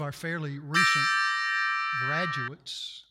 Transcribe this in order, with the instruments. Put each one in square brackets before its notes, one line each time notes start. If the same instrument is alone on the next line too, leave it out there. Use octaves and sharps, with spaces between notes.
[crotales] D6 E6 G6 A6 A#6 D7